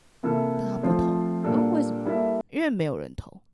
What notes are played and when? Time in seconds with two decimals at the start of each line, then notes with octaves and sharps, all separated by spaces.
0.23 C3 E3 A#3 E4 A4
0.83 F3 A3 C4 F4 C5
1.44 A#2 G3 A#3 D4 A4
2.05 G3 A#3 E4 A4 E5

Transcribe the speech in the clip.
但她不投。哦，为什么？因为没有人投